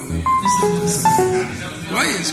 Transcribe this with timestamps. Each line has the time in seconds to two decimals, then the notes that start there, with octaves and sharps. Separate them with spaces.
0.10 E2
0.26 C6
0.45 B5
0.63 G#4
1.05 A5
1.18 F#4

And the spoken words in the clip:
النبي. كويس